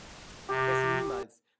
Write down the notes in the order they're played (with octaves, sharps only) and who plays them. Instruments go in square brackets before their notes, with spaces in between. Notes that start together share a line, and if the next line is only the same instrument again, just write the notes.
[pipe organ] C3 [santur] G4